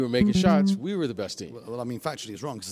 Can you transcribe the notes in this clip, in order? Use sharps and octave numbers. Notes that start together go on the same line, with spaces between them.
G#3
F#3
G3